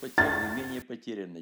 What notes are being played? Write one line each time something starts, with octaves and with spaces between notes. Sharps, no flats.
A6